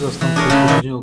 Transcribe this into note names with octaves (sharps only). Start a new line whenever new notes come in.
E3
D4 G#4 A#4 C#5
C#3 A3 B4
A#2 D#3 E3